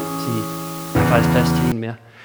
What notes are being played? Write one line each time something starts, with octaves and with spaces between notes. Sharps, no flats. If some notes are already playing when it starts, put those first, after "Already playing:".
Already playing: E3 C#4 G#4
E2 C#3 E3 B3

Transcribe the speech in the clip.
sige, jeg har faktisk plads til en mere.